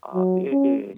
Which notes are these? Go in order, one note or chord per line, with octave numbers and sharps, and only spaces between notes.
F#3
C#4